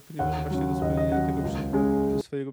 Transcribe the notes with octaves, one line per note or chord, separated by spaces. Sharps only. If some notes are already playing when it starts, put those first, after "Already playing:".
D#2 F#5
C#3 F#3
D#2 D#5
D#5
C#3 F#3 F#5
C#2
C#3 G#3